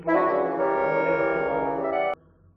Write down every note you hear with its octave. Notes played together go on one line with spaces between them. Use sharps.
E4
C#2 D4 F#4
C#3
E3
G3 A#4 C#5
C#2
C#3
E3
G3
C#2
C#3
E3
G3
E5
D5 F#5